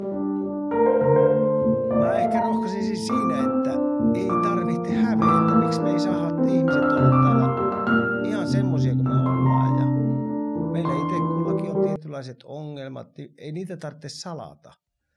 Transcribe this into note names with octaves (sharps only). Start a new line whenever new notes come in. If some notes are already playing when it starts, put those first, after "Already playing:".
Already playing: G3
D4
D4
A3 A#4
C5
D3 A#4
C5
A3
A#2
A#2 D5
E5
F5
A3 E5
A#5
A3
A2
C4 D6
C4 E6
D4
A#2
F3 D6
A#3
A2
E3 D6
E6
A#3 E6
D4
E3
C4
D4 F6
E6
C3 E6
D6
A#3 E6
C6
G3 E6
E6
A#2 F6
D4
C3
C3
C3 E6
C6
C3
A#5
D4
A3
D4
E3
D4 C6
E3
G3
G3